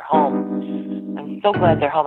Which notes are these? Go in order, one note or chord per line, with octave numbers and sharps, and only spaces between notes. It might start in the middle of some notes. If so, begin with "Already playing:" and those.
G3 B3 D4 D#4
C2 A2 D#3 D4 F#4 F#6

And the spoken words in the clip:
home. I'm so glad they're home.